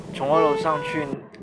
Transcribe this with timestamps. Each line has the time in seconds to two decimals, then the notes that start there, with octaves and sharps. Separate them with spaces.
0.33 A4
0.66 B4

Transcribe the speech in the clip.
从二楼上去，